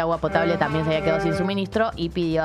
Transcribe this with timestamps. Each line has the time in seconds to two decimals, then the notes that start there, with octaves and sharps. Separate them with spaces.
0.24 G3
0.61 A3
0.97 G3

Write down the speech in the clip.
agua potable también se había quedado sin suministro y pidió